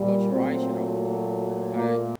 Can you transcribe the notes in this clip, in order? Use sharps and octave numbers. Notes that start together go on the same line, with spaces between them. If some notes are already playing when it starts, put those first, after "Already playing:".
Already playing: A#2 G3
A#2 F#3 A3 C4
A#2 A3 A#3